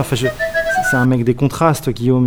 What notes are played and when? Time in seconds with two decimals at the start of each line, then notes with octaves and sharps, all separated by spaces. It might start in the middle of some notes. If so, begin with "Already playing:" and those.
0.24 D#5 A#6
0.39 E5 A6
0.54 E5 G#6
0.64 E5
0.69 G6
0.74 F#5
0.84 F5 F#6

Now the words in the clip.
Enfin, c'est un mec des contrastes, Guillaume.